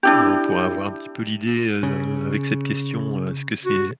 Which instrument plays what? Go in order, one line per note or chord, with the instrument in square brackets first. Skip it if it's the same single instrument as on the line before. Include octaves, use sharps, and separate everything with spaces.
[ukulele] D4 E4 G4
[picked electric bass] C#3
[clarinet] F#4